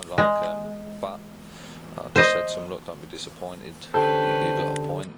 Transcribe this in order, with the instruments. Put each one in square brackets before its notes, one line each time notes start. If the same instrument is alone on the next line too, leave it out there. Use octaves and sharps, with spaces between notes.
[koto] G#3
C5 D#5
[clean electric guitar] D3 G4 A4 [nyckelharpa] C#4 B4 [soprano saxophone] C5